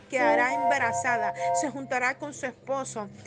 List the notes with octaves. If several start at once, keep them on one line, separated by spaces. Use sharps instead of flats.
D4 F4 D5 G5
C5 F5 A#5
C5 F5 A#5
C5 F5 A#5
C5 F5 A#5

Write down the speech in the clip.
que quedará embarazada, se juntará con su esposo